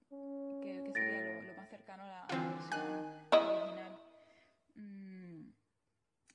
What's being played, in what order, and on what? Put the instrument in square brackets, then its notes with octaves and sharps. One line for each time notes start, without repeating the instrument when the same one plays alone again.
[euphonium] C#4
[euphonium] A2 [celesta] A6 A#6 D7
[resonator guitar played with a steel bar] D3 E3 G3 [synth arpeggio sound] C4 F4
[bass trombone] D#3 [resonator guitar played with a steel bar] D4 G#5 [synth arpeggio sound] F#6
[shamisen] E4 D#5